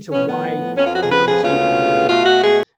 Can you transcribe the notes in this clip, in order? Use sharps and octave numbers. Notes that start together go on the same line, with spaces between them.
A2 F3 B3 C#4
B3
F2 F3 B3 C#4
F4
F#4
G#4
B4
G#4
D2 C#3 G#3 B3 F4
B2 A3 F4
F#4
G#4